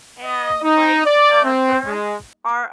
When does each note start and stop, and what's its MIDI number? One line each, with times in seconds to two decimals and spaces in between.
0.24 0.62 75
0.63 1.05 63
1.05 1.39 74
1.44 1.77 60
1.86 2.15 56